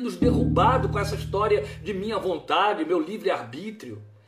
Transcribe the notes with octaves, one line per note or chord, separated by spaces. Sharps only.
A#1 D#2 C4 D4